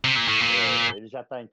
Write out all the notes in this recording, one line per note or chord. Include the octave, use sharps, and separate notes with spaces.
C3
A#2
A2
A#2